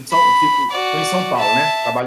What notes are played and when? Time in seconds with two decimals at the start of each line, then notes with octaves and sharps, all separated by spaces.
0.11 B5
0.71 F#4 D5
1.37 E5 A5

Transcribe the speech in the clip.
de São, fico, estou em São Paulo, né? Trabalho